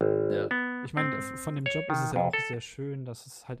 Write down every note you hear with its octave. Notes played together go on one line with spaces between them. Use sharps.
G#1
B3
C4
C#5
D#3
F2
A4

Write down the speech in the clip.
Ja. Ich meine, f- von dem Job ist es ja auch sehr schön, dass es halt